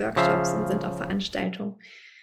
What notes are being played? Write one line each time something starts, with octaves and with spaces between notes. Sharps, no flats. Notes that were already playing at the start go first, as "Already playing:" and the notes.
C#3 F3 E5 F5